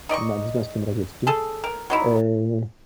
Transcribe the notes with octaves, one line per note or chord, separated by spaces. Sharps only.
D#4 D5 D#5 C#6
G#4 A4
A#4
F#3 D#4 E4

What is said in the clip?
nad Związkiem Radzieckim. E,